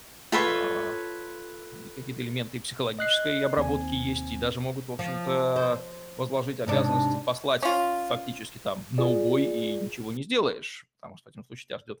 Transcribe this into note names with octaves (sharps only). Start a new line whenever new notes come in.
F4 A4 B4 C#5
D#5 F#6 C7
D#2 C4 G#5
F3
C5
G#2 C3 D4
C#4 F4
F4 G#4 D5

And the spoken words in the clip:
а, и какие-то элементы психологической обработки есть, и даже могут, в общем-то, возложить обязанности послать фактически там на убой и ничего не сделаешь, потому что в этом случае тебя ждет